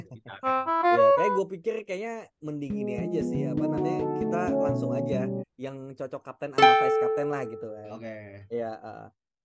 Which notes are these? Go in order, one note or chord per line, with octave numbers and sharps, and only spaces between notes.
C4
E4
F4
C#5
B4
G#3
F3
B3
D3
D#4
F#4
A4
A3
C#4
B2
G3
A4 G5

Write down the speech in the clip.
Misalkan. Iya, kayak gue pikir kayaknya mending ini aja sih, apa namanya, kita langsung aja yang cocok kapten sama vice kapten lah gitu kan. Oke. Iya, eh